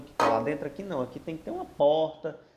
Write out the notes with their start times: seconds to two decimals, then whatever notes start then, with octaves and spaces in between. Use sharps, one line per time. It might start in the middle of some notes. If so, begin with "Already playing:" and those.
0.20 A3 C#4 D#4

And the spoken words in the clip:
que está lá dentro, aqui não. Aqui tem que ter uma porta,